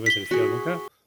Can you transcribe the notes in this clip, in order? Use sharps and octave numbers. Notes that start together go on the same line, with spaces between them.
B6 G7
F#4 G#4